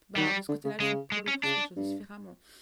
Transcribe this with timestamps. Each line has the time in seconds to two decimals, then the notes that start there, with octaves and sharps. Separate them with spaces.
0.16 D#3 G3
0.48 D3
0.64 C#3
0.80 C#3 G#3
1.12 G#3
1.28 C#4
1.43 C#3 D4
1.76 G2